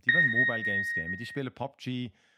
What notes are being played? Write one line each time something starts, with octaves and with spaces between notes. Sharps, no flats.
A#6